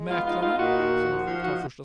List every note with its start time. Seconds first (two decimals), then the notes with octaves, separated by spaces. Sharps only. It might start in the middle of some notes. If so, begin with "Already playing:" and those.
Already playing: G#3
0.09 B3 F4
0.26 D#4 F4
0.42 D#4 F4
0.59 A#2 F#4
0.76 D#2
0.92 D#2
1.09 F3
1.26 F3
1.43 D#4 F#4